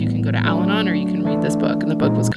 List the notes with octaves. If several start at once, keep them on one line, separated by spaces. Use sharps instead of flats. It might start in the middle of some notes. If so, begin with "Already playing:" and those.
Already playing: A2 E3 G3 B3
F#3 A3 D4 F#4
E3 A3 D4
A#2 F3 G#3 C4 D#4